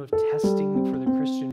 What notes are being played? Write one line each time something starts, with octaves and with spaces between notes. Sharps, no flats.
A4
G3
C4
C4